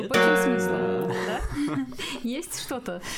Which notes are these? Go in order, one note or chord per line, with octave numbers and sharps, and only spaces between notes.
F#3 A#3